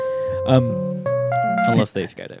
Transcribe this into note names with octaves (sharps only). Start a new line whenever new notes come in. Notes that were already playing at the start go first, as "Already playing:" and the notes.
Already playing: C5
F#2
D3 F#3
B2 C#5
F5
F#3 A3
F5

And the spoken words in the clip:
Um, Unless they skydive.